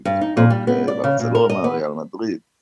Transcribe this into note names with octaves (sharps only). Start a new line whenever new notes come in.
G2
D#4
A#2
G3
B3
D5
C#3
A#2
A#4
D#5
B3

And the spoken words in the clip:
תבדוק אה, ברצלונה, ריאל מדריד,